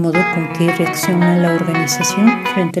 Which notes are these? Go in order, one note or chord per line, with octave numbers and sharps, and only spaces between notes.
A#3 G#4
E3
E3
A#3 F#4
D#3 F#4
D#3 E4
C#4 D#4
C#4
E4
F#3
B3 F#4
B3
B4
F#3
B3 G#4
B3 B4